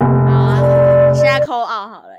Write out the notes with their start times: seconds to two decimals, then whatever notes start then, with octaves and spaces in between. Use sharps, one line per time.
0.01 F1
0.57 D5